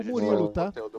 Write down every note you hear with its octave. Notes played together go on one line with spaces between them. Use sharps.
G#2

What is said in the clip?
o Murilo, um tá? Conteúdo